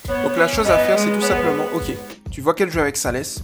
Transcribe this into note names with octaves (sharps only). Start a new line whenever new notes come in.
B3 C#5
C#4
B3 D#5
G#3
B3 C#5
B4